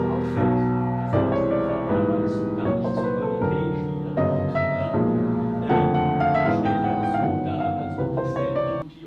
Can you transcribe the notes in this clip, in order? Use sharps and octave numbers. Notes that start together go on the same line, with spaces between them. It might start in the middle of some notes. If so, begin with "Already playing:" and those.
Already playing: E2 B2 G3 A#4
B1 B2 F#3
C2 C3 E3 G#3 C4 D5
C#5
D5
D5
A#1 G#2 E3 G3 B4
C2 A#2 F#3 C#5
C5
C5
B4
A4
F1 F2 D3 F#3 A#4
G1 F#2 C#3 D#5
E5
B1 A#2 F3 G#3
F#1 F2 D3 F3 A3 F#5
F#5
F5
E5
A1 G#2 E3 G#3 B3 F5
G5
F#5
G5
F5
G1 F#2 D#3 F#5
F5
C#2 C3 E3 B4
C5
C#5
D5